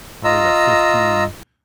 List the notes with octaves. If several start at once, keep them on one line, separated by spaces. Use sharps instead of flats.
F4 D#5 A#5 E6